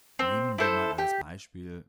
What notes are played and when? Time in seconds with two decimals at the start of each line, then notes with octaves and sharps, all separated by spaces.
0.19 C4
0.58 E4 A4 C5
0.98 G4